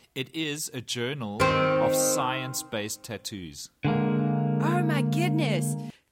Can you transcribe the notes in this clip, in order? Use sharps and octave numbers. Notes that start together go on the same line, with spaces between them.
D#3 C4
D3 G#3 A#3